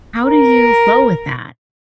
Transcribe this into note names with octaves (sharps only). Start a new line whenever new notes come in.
A#4